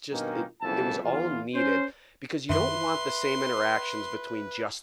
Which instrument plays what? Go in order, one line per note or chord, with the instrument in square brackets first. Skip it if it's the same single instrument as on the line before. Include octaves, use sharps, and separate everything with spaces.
[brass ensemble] G2 B2 D#3 A#3 C#4 D#4
F#1 C2 F2 E3 E5 A5
E2 F4
C#4 C5
[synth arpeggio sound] F#2 D#3 C#6 [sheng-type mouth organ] B4 [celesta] E5 [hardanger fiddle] C6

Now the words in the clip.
just it it was all needed because you don't want the same interactions between just